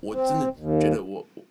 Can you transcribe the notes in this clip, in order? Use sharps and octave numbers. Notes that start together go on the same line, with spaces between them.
C4
D#2